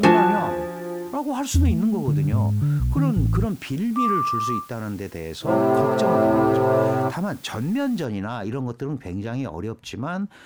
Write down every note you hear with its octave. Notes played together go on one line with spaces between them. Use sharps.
F3 D4 F#4 G#5 E7
E2
A3
D3
G#2
D3
B1
D#3
A1
D6
A2 C3